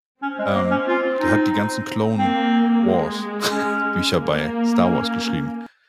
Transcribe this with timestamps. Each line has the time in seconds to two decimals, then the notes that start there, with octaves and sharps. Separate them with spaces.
0.22 C4 C#4
0.39 G#3
0.55 A#3
0.71 C#4
0.88 F4
1.20 D#4
2.19 A#3 C4
2.86 G#3
3.51 C#4
4.17 A#3
4.83 C#4